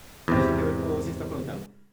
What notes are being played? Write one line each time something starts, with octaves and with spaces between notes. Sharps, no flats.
E2 G#2 C3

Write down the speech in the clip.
Vi kikar väl på sista punkten.